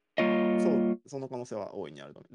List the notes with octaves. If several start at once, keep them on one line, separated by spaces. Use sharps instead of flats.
G3 A#3 F4 C#5 D#5